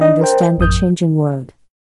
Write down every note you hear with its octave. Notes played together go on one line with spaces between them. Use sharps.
D4 D#5
A#4 C5 G5
G#1 F2 D#6 G6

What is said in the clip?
understand the changing world.